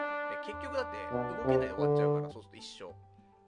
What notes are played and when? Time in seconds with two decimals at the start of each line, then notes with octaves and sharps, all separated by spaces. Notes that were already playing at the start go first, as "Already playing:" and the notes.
Already playing: D4
0.44 D4
1.12 B2
1.45 C3
1.78 D3